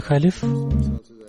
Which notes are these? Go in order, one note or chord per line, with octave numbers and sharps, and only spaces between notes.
C#3 A#3
D2 C3 G#3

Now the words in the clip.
халиф,